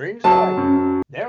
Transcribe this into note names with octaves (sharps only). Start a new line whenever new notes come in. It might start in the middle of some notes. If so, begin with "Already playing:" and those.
F#3 A5
F#2